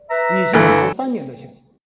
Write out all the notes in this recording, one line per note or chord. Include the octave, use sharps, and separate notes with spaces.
B4 E5 A#5
G1 E3 A4